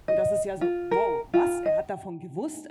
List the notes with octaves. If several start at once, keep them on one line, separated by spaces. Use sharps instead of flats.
D#5
F4
A#4
F4
D#5